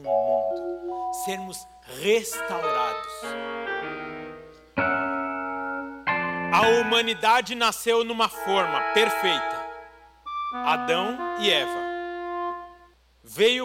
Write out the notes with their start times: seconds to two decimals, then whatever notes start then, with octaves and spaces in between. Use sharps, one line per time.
0.04 C#5 E5 F#5 G#5
0.51 F4
0.88 F#5 B5
2.32 E4 A#4
2.63 A4 D#5
3.22 C#3 A#3
3.66 F2 G4
3.82 E2 D#3
4.78 C#4 A#4 E5 F#5
6.08 F2 D5 A5 C6
6.63 B3 A4 B4 G#5
8.33 E4 A4 A#4 G#5
10.26 D6
10.53 B3
11.18 F4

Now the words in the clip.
o mundo. Sermos restaurados. A humanidade nasceu numa forma perfeita. Adão e Eva. Veio